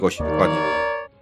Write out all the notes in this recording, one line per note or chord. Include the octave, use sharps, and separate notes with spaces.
D#2 A#4 C#5 D5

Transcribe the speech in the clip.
kości, dokładnie.